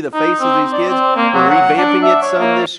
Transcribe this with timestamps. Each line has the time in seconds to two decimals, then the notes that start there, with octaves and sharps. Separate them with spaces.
0.14 D#4
0.41 C4
0.73 D5
0.89 C4
1.16 A#3
1.34 F#3
1.50 F#5
1.78 D4
2.03 E5
2.22 C#5
2.40 A#3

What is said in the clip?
the faces of these kids, we're revamping it some this